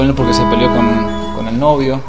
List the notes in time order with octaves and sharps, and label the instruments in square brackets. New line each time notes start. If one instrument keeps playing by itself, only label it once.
[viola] G#3 E4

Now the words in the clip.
venir porque se peleó con, con el novio